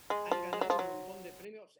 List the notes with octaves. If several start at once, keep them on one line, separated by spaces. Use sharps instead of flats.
G#3
F3
G#3
F#3
F3
F#3